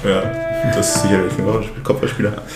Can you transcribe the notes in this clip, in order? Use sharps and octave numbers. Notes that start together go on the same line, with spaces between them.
E4
D4